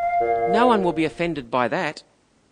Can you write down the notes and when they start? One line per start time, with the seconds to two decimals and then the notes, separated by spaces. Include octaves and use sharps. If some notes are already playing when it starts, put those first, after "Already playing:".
Already playing: F5
0.21 A#2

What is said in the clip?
no one will be offended by that.